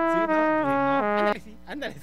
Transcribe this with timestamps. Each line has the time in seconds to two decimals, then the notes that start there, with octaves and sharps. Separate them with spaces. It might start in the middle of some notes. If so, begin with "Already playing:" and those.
Already playing: E4
0.28 D#4
0.64 C#4
1.01 G#3